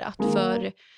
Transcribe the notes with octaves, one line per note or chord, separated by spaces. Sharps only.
D#3 G#3 A#3